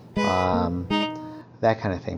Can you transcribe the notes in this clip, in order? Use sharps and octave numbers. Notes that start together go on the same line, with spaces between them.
G#3 B4
A#3
G#3 D#4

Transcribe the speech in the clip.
um, that kind of thing.